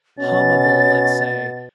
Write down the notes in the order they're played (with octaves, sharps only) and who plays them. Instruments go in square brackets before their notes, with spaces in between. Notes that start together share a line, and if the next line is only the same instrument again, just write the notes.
[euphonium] B2 [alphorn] C#4 [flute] A6